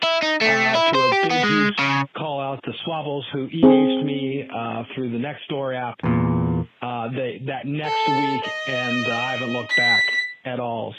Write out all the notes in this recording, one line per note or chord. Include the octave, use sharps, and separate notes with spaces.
E4
D#4
A3
E4
C5
G4
B3
G#3
C#3
C4 G#4
E2 A#2
A4
D#5
B6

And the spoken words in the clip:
uh, to a big, huge call out to Swabbles who EH'd me, uh, through the Nextdoor app, uh, they, that next week. And uh, I haven't looked back at all.